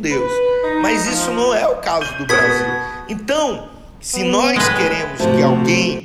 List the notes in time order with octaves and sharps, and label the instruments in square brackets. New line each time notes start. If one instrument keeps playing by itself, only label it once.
[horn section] B4
D#4
F3
[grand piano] G6 D#7 G7
[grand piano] B2 B3 F#4 [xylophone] D#6 G#6 B6
[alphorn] B3
[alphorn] A2 [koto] G#3 B4
[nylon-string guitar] C3 F3 [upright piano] A3 [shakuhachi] F#4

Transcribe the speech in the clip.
Deus. Mas isso não é o caso do Brasil. Então, se nós queremos que alguém